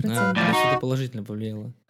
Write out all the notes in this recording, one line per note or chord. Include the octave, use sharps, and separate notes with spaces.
B4 F5
A2 F3 D5
D#4 F#4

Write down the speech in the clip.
А, то есть это положительно повлияло.